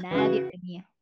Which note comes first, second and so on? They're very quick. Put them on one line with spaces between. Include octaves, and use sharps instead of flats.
E3 C#3 F#4